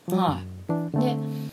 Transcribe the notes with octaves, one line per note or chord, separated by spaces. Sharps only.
F3 F#3
F#2
E3 D4
D3 A3 C4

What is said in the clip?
はい。で